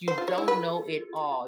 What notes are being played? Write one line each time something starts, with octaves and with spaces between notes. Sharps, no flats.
C5
F4
C#5
E4
B4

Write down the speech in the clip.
You don't know it all.